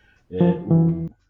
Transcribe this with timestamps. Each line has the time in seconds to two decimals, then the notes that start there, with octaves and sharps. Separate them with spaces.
0.41 F3
0.71 E3